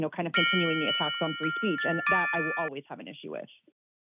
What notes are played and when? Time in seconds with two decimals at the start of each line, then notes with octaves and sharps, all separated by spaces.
0.34 F6 A#6 C#7 D7 F#7 G7
0.88 F#7
1.43 F6
1.78 A6
2.06 D6 A6 D7 D#7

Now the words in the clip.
know, kind of continuing the attacks on free speech. And that I will always have an issue with.